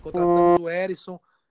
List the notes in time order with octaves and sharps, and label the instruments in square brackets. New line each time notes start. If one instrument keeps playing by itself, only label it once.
[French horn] F3